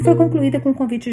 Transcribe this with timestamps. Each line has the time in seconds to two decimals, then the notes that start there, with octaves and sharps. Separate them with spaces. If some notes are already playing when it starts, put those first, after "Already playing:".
0.01 B2 A#4